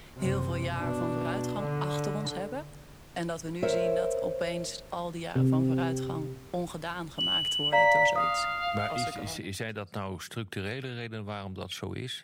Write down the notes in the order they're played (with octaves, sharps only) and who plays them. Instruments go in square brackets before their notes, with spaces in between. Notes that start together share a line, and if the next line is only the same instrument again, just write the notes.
[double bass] F#1 C3
B2 D4
D3
[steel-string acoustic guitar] A#4 C5 C#5 E5
[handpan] C3
[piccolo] F#7
[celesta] D5 F5 A#5 [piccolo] B6
[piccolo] F5 [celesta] D#6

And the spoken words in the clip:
heel veel jaar van vooruitgang achter ons hebben. En dat we nu zien dat opeens al die jaren van vooruitgang ongedaan gemaakt worden door zoiets. Maar is, is, is, zij dat nou structurele reden waarom dat zo is?